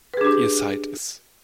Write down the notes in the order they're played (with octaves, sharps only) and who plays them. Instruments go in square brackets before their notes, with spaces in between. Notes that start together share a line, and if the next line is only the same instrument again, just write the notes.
[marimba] B4
G#4
D4
G4